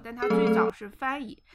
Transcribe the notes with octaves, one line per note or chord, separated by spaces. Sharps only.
G#4
F#3 A3 C4 A4
A3 A4